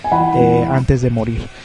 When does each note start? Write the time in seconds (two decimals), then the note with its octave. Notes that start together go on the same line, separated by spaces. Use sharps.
0.04 G#5
0.12 E3 F#5 B5
0.39 E1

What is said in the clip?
eh, antes de morir.